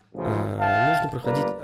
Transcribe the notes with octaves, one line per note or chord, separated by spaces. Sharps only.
A1 F#2 C#3 F3
E5 F5 G5 A5
G1 A#3 B4 D5 A#5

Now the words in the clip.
э, нужно проходить